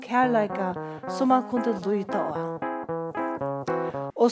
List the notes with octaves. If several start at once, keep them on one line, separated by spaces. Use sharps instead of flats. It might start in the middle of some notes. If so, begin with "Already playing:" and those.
D#3
F#3 C4
D#3
F#3 C4
G#3
C4 E4 G#4
G#3
C4 E4 G#4
E3
C4 E4 G#4
E3
C4 E4 G#4
C#3
E3 C4 F#4
C#3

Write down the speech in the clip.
kærleika som han kunde lyda av. Og